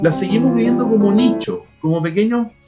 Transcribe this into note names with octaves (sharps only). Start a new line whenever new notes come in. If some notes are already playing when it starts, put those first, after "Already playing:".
Already playing: G3
C4
E3
F4
G3
C4
A3
E4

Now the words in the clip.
las seguimos viviendo como nicho, como pequeños